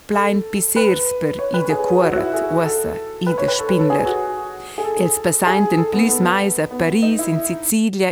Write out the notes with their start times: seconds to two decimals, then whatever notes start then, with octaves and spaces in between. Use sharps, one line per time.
0.13 A4
0.76 B4
1.39 C#5
1.54 B4
1.70 G#4
2.02 F#4
2.13 F#4
2.17 E4
2.33 G#4
2.63 A4
3.27 B4
3.38 C#5
3.48 B4
3.59 A4
3.69 B4
3.79 A4
3.90 G#4
4.06 F#4
4.78 G#4
4.84 A4
5.47 G#4
5.77 A4
5.93 B3
6.08 B3
6.71 B3
7.02 D#4
7.19 E4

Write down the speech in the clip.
plein pisers per ida cuoret, ossa ida Spindler. Els passainten plus mais a Paris, in Sicilia,